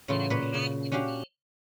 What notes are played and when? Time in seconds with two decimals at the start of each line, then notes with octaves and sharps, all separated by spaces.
0.08 A2 C#3 E3 F#3 F4
0.30 A#2 B4 C#5
0.54 C#3
0.92 C#4 D4 F#4 G4 F5